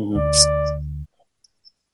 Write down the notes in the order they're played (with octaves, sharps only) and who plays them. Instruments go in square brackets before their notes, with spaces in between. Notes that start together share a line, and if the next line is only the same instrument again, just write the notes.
[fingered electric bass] D2 [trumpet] D5